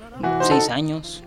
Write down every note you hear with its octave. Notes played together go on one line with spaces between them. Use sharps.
E3 F#4
D#4 C5
A4